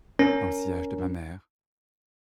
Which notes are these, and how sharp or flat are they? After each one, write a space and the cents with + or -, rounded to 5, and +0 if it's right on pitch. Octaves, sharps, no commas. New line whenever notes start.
C#4 +15 A#4 +0